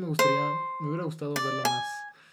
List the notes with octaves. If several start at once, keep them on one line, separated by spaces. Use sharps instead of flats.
C5
D5
G#5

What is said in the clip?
me gustaría, me hubiera gustado verlo más.